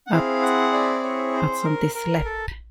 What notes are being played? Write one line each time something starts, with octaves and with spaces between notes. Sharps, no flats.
F#5
C4 E4 G#4 F5
F#5
D5
C#5
C5
A#4
A#4
A4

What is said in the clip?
att, att som till släpp,